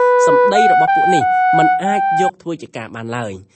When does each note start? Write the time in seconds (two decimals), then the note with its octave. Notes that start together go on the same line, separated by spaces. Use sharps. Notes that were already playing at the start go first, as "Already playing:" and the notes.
Already playing: B4
0.54 F#5
0.88 G5
1.21 F#5
1.85 G5